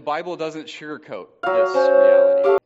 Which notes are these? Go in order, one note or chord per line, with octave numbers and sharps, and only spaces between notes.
F#3 F5
C#4 C5
A3 G4 F5 D6